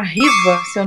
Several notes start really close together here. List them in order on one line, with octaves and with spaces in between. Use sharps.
D#7 E6 C#6 D6 C7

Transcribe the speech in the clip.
Riva, se eu